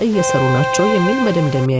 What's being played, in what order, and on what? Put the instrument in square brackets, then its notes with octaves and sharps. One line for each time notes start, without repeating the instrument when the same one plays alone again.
[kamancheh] C5 G5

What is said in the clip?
እየሰሩ ናቸው የሚል መደምደሚያ